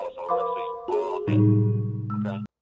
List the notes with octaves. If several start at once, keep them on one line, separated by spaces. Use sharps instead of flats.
C5
A#4 B4 F5 B5 C6 D6
F#4 G#4
A2 C3 F#3 G3 D#4 G#4
G#3 E6